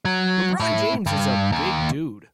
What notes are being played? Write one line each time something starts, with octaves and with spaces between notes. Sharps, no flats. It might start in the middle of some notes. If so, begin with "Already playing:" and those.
F#3
A2 E4
G2
D#2